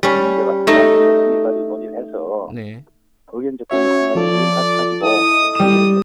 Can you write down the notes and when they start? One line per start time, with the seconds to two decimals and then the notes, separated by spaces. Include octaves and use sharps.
0.03 G3 C#4
0.67 A3 D#4 D#5
3.71 C#4 F#4 C#5 E5
4.15 F3 F4 A4 D5
5.03 E4 A4 D#5 D#6
5.55 G3 D#6 E7